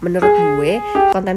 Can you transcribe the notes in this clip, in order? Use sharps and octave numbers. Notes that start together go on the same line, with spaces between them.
G#4
G4